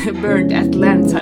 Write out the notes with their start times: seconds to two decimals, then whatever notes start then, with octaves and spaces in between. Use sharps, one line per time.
0.01 E2
0.27 C3 F3 G#3 C#4
0.53 E2
0.78 C3 F3 G#3 C#4
1.03 E3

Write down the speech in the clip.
Burned Atlanta,